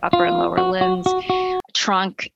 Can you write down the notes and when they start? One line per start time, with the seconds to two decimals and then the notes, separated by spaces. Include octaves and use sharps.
0.13 F4
0.58 F#4
0.81 F#4
1.06 F#4
1.30 F#4